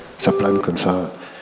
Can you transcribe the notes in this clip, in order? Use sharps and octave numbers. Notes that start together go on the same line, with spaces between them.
G4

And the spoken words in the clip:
Ça plane comme ça.